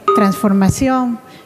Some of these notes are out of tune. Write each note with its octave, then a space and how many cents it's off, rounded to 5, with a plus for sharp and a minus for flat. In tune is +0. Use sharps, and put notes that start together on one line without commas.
G4 +20 D#6 +0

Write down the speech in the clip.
transformación,